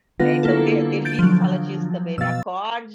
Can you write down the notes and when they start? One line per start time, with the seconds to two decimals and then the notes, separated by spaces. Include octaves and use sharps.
0.20 D3 B3 F4 A#6
0.43 A#3 E4 A4
1.05 G6 A6 D7
1.19 F3 F#3
2.18 B2 F5 E6 A6